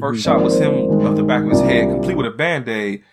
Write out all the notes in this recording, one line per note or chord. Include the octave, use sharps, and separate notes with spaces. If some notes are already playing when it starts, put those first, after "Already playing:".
G#1 G#2 F3 A#3 D5
C5
C5
G2 D#3 G#3
C2 A#2 G3 D4 D5